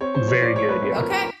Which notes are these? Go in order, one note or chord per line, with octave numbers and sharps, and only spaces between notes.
C4 C#5
C5
F3
C#5
A#2 D5
C#5
A3
B4
C4 B4
A#4
F3
A#4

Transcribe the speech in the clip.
very good. Yeah. Okay.